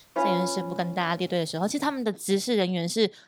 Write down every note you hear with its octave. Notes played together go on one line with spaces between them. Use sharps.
C#4 F4 B4